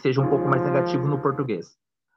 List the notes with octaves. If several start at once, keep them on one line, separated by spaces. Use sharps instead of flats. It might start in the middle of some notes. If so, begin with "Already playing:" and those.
D#2 D#3 F3 G#3 C#4 F4